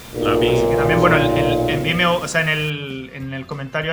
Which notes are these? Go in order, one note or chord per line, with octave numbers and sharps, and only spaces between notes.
B1 A#2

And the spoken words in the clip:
La vi. Así que también, no bueno, el- en Vimeo, o sea, en el, en el comentario